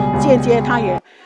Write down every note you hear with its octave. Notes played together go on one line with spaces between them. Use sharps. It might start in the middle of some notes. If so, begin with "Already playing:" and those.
Already playing: C#2 B2 G3 G#4
C#2 B2 G3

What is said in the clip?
间接它也。